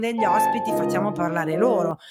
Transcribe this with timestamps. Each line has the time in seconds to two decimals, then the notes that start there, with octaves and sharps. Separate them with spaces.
0.18 G1 B2 C5 G#5 A5
0.67 C#2 D#3 D#4 F4 D#5
1.15 D#4
1.52 G3 F4 C5 C#5 D#5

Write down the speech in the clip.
degli ospiti, facciamo parlare loro.